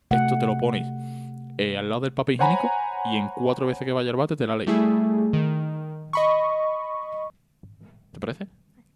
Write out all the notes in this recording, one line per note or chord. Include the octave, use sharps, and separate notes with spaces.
C3 A3 F#5
C5 C#5 F#5 G#5 A#5 B5
G3 A3 E4 G#4
D#3
D#5 B5 C#6